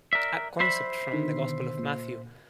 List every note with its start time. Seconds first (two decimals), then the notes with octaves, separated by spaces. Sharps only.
0.13 A#4 D5 E5 F#6
0.60 C5 E5 B5
1.13 B2 D3 D#3
1.79 A#2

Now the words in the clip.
concept from the Gospel of Matthew.